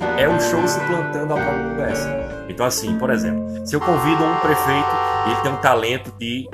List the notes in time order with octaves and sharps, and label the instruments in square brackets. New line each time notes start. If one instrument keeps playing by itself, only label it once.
[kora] A#3 B3 D4 F#4
A#2 A3 A4 C5
D3 D4 A4
B4
A#3 G4 F#5
D3 C#4
[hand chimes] A3
[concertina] F#4 G4 A4 A#5 C6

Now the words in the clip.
é o show suplantando a própria conversa. Então, assim, por exemplo, se eu convido um prefeito e ele tem um talento de